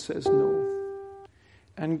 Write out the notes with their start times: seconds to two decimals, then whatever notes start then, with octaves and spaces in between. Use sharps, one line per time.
0.26 G4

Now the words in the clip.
says no. And